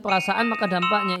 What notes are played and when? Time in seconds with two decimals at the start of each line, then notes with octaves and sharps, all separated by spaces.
0.09 C#7 D#7 F7
0.38 D#6 A#6 E7
0.82 C6 E6 C#7 E7 F7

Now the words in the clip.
perasaan maka dampaknya